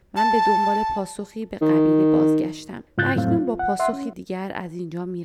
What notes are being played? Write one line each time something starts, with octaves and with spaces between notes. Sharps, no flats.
A5
D#3
G#2 C#3 F4 F#6 G6 A6
F2 A2 F#3 C4 F5
F4
F#5
E5 F#5 C6
C#4